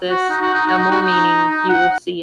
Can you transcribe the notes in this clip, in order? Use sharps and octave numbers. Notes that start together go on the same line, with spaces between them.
F#4
D#4
F#4
D#4
F#4
D#4
F#4
D#4
D#4
F#5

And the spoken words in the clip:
this, the more meaning you will see